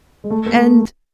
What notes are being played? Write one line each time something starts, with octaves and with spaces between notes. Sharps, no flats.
G#3
A3
A#3
A3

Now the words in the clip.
And